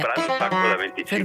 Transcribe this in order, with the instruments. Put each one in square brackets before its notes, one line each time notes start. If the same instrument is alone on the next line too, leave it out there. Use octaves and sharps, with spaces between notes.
[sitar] E4
C4
G3
F#3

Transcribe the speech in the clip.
comprare un sacco da 25 kg.